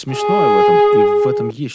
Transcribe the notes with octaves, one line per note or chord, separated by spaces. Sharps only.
G#4